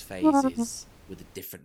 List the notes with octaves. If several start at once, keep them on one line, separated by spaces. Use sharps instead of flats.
D#4
C#4
C4
A#3